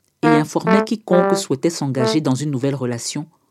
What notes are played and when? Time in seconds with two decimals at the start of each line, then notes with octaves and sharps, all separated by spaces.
0.24 A#3
0.67 A3
1.11 G3
1.99 A3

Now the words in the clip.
et informait quiconque souhaitait s'engager dans une nouvelle relation